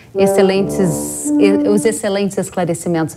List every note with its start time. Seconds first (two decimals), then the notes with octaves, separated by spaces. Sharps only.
0.15 G3
0.57 D2
1.25 D4